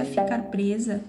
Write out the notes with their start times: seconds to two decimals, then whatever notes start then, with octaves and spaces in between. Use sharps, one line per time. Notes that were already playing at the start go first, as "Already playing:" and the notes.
Already playing: C#3
0.17 G3